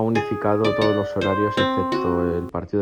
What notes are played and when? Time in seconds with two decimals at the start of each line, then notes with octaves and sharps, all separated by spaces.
0.15 G#4
0.65 D5
0.81 F#5
1.21 C5
1.57 C4
1.92 F#4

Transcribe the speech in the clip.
unificado todos los horarios excepto el partido